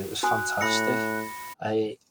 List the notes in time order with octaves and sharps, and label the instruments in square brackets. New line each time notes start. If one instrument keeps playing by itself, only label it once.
[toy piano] F#4 G#5 D#6 [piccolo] F#6
[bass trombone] A2 [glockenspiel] B5 A#6 C#7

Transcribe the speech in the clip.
It was fantastic. Uh,